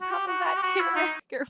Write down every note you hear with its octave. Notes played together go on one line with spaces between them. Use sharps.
F#4
G4
F#4
F#4
G4
F#4
E4
D#4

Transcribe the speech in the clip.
top of that, Taylor, you're